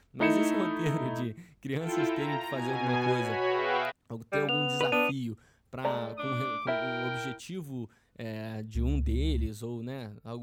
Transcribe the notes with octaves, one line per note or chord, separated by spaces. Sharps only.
A3 D#4 E4 C#7 E7
E4 F4 A4 G5
A#5
B2 G#5
F#4 C#5 B5
F#4 G#4 B4 E5 F5 G5
G3
B3 F7
B4
B3 D4 D#7
G#3 A3 D5 A#5
D4 D6
E4 A#4 E5 G5
C#2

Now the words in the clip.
Mas esse roteiro de crianças terem que fazer alguma coisa, ter algum desafio para com, com, um objetivo é, de um deles ou né